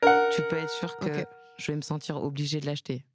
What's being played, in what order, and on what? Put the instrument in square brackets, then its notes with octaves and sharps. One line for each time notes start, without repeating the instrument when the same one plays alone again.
[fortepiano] A#4 F#5